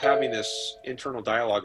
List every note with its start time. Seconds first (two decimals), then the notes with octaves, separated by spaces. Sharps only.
0.03 A4 C#5 E5 F5